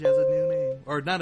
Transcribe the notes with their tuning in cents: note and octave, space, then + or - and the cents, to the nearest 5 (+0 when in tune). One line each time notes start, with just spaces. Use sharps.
C5 +10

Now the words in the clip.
has a new name, or not